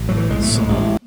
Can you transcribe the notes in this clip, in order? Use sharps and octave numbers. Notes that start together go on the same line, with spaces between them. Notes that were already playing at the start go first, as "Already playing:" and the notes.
Already playing: A1
A2 F#3
E3
B1 G#3
A3
A2
G#3
A1